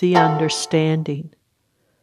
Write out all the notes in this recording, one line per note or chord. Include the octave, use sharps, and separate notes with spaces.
F4 F#4 A4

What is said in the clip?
the Understanding.